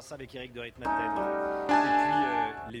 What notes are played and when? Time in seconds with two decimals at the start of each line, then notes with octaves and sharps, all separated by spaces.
0.85 A3 C#4 D#4
1.16 G3 F#4
1.69 A3 D4 F#4 E5 G#5 A5